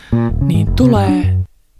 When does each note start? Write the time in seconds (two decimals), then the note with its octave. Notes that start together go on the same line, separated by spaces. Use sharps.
0.12 A#2
0.29 D#1
0.41 C#3
0.54 G#2
0.67 F1
0.82 C3
0.95 G2
1.08 D4
1.23 F#2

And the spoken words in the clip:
niin tulee